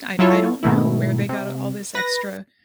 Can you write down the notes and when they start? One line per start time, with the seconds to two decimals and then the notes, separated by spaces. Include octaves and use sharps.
0.19 F#3 E4 F4 A4 C#5
0.63 G#2 B2 D#3 A3 E4
1.29 C3
1.95 B4 A#6